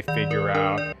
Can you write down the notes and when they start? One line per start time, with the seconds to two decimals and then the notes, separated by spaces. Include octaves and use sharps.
0.08 D#3 D5
0.31 A#4
0.55 D4 A#4
0.78 D5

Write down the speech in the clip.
figure out